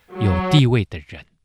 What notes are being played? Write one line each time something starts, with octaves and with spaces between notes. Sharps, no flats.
F#3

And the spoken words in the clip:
有地位的人